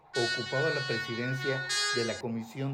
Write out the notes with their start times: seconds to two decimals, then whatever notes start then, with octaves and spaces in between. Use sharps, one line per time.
0.14 F#4
0.45 F#4
1.38 F#4
1.70 G#4